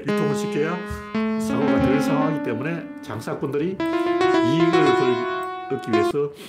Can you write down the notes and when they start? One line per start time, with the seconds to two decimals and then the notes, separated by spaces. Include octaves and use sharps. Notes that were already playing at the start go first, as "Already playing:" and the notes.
0.08 G#3
1.14 A3
1.50 C#4
1.61 C4
1.68 C#4
1.81 C4
1.94 C#4
2.08 C#4
2.21 D4
3.80 E4
3.93 F4
4.06 F4
4.21 F#4
4.34 E4
4.60 F4
4.73 F#4
4.86 F#4
5.93 F4